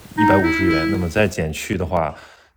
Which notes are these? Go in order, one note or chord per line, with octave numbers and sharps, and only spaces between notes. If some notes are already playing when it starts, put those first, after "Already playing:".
D#4
E4
E4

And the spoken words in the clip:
一百五十元，那么再减去的话